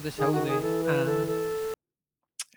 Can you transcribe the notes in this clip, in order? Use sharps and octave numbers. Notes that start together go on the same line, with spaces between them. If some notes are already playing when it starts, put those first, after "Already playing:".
D#3 G#4
F#4
G#4
E3 A4
B4
A4
A4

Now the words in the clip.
de saúde a